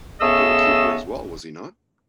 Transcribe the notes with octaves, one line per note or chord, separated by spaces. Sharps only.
C#3 A3 B3 G#4 D#5 E6